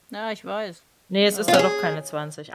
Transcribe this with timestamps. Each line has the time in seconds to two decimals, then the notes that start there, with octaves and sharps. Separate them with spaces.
1.48 F4
1.54 C#4
1.59 G#4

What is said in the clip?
Ja, ich weiß. Nee, es ist da Aber- doch keine 20.